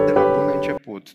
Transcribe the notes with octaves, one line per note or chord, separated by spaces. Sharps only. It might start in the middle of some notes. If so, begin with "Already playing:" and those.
Already playing: F#2 D3 G3 G4 A4 B4 C#5
G4 B4